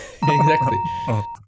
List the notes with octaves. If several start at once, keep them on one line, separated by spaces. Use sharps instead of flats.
A#5